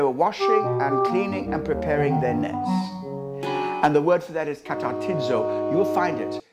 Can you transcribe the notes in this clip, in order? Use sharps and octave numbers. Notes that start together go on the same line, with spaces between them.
G4
B2
G4
A#3
G2
C2
D#2
D3
D#3
G2
B3
F#3
C#3
F#3 D4 G5 G#5 B5
G#2 D#4 F#4